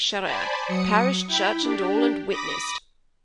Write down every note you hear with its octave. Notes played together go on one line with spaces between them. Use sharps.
C5 D5 G#5 A5 B5
F#3 D#6 C#7
E4 G5 B5
D4 G4
B5 D6 D#6 A#6 B6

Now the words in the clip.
Scherer, parish church and all, and witnessed.